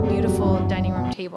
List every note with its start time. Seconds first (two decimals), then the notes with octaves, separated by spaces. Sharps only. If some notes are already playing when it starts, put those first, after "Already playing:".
Already playing: F#1 E2 C3 A3 A4
0.08 G3 G4
0.25 F#3 F#4
0.42 G1 F#2 E3 F#3 F#4
0.95 B2